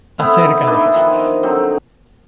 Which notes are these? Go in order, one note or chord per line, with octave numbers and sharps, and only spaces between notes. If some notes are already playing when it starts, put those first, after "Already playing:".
A3 B3 C4 E4
D#4
D4 E4 D#5 G#5
D#3 F3
D3 F#3 C4 D#4